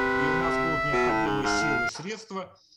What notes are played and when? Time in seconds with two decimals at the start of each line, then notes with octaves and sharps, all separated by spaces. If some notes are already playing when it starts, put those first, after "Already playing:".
Already playing: C3 B4
0.42 E5
0.92 B2
1.10 A2
1.27 G#2
1.43 G#2 F5
1.60 A2